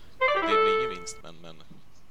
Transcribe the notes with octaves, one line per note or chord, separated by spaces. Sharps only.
C5
D5
G4
E4
A4